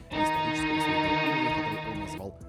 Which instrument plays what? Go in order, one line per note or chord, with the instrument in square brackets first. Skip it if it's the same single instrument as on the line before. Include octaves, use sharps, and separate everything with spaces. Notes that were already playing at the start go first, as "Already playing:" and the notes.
[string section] D#3 D#4